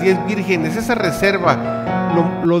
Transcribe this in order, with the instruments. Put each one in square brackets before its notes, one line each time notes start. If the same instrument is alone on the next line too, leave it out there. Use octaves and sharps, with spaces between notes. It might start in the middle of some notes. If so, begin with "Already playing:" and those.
Already playing: [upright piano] A#2 F#3 F#5
F#3 G#5
A#2
A#2 E5
D#5
A#2
E5
F#3 F#5
G#5